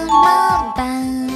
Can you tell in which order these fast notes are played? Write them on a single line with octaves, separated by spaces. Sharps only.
A5 C#6 G#5